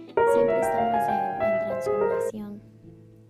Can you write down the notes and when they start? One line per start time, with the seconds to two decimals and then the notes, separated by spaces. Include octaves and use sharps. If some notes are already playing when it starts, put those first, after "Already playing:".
0.17 A#4
0.27 C#5
0.37 C#5
0.48 E5
0.62 G5
0.78 F5
0.94 G#5
1.08 G5
1.40 E5
1.70 C5
1.86 G#4
2.01 A#4
2.11 C5